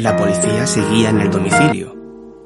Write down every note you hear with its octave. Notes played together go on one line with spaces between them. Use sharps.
F2 D#5
G#3
D#3
F2
D#3 F5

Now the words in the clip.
la policía seguía en el domicilio.